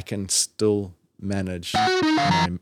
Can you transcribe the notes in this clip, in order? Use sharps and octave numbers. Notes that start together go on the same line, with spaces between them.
A2 F#5
F#4
D#4
D3 F5
E3 A#5